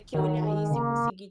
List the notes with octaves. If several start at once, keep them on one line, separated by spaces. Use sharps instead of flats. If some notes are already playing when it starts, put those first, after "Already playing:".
D#3 F#3
G#3
C#3 A#3